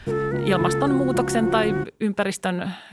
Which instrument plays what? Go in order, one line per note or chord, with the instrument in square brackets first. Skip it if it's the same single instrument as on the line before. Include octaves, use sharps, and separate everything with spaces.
[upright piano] C#2 [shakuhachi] A4 A#4
[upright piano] C#2 [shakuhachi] B4
[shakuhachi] A#4
A4
[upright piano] C#2
[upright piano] F3 [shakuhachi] F#4
[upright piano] C#2
F3
D3